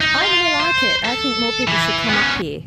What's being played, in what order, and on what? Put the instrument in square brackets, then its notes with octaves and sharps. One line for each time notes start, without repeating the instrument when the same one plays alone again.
[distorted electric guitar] D#4
F4
C5
A4
E3
B3 C#4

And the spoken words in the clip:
I really like it. I think more people should come up here.